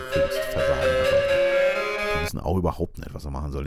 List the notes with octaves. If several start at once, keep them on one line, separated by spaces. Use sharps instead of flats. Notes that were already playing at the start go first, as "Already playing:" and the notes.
Already playing: C3
C#5
D#5
C3 C#5
C3 C5
C#5
F3 C#5
G3
G#3
G#3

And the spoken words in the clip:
völligst versagen einfach. Also die, die wissen auch überhaupt nicht, was sie machen sollen.